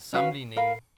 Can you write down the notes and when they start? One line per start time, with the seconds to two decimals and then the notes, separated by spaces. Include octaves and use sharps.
0.13 C#4 F#4 B4 F5
0.56 A#4 F5 B5